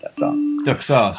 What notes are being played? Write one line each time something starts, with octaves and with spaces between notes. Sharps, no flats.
D4